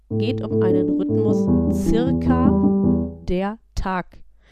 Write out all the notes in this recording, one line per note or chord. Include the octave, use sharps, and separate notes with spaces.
A2
A2
A2
D4
D4
A2
G3
E2
G3
E3
E2
E2
G3
G3
E2